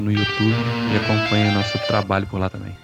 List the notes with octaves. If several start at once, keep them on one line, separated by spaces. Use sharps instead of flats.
G4
G4
A#2
A#2
A2
E4
F5
G5
D5
D5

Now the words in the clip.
no YouTube e acompanhe nosso trabalho por lá também.